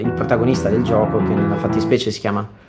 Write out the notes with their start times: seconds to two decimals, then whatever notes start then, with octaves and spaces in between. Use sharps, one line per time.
0.04 E2 F#4
0.21 C#3
0.38 E3
0.53 E2
0.70 F#2
0.87 C#3
1.04 E3
1.20 F#2
1.37 E3
1.54 E3
1.69 A2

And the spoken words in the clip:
il protagonista del gioco, che nella fattispecie si chiama